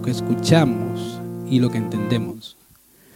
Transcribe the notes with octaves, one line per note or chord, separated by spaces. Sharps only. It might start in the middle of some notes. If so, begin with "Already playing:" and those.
Already playing: A2 F3
F4
A#2 F3
A4
C5